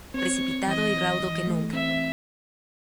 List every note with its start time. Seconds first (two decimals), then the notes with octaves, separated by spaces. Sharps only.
0.14 C4 C#5
0.41 C4
0.67 E3 D#5
0.94 E3
1.20 E3
1.47 A3
1.73 C4 E5